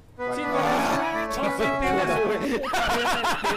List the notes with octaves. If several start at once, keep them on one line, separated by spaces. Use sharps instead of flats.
B3 B4
D4 B4
C#5
C#4 D5
G#5
E4 A5
F#5
G#5
A3 D5
C#5
C#4
B4
C#4 E5
F#4 F#5
A3 G#5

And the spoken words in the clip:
Sí, tiene, no, sí tiene su, tiene,